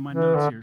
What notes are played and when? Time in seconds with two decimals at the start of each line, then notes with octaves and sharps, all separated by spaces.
0.13 E3
0.35 D3